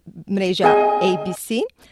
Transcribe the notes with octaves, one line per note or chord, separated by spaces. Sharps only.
G#4 D#5 G#5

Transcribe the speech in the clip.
мрежа ABC,